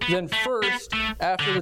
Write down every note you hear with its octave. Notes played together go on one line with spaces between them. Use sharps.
B3
A3
B3
A3
D3